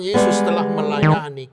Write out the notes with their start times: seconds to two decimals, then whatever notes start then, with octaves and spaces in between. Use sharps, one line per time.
0.14 G3 G#3 B3
1.02 D#3